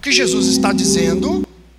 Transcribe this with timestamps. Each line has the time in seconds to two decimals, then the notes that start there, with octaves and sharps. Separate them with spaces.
0.11 E3 F#4
0.20 B4
0.28 G2 C4
0.37 A3
0.46 D2
0.55 G3
0.64 D2 B3
0.82 D2 G4
0.99 D2 F#4
1.17 F#2 D4